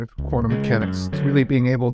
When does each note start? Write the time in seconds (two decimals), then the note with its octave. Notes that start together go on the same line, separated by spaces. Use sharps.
0.18 C#2
0.50 C#3 G#3
0.81 F#2
1.13 D3 F#3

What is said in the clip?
of quantum mechanics. It's really being able